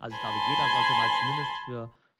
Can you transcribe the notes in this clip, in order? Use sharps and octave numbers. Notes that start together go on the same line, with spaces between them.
G#5 A5 B5 C6